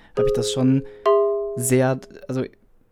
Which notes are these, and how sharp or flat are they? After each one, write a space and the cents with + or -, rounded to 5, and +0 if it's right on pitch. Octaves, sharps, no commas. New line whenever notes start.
G#4 +0 C5 +0
G#4 -40 E5 +0 C6 +0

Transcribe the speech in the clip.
habe ich das schon sehr, also